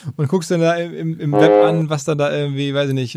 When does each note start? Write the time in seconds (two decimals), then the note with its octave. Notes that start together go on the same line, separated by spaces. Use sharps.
1.33 G#2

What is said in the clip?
und guckst dann da im, im Web an, was dann da irgendwie, weiß ich nicht,